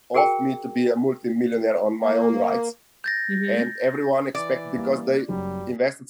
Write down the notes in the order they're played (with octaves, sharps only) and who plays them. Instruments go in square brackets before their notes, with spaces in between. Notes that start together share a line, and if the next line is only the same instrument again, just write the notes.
[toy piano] F#4 G#4 A#4 G5
[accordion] A#3
[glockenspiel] G6 A6 A#6
[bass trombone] E3 [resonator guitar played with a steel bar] D5
[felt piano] G3 A#3
[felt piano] F#1 F#2 F#4 [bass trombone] G3